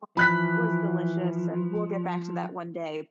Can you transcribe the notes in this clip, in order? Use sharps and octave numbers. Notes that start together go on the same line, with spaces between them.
E3 F3 B5 F#6 B6